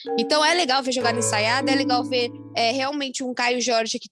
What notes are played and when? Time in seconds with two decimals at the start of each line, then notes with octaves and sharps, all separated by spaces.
0.05 C#4 A#4 G5
1.00 A2 A4 B4 C6
1.59 C#4 D4 B4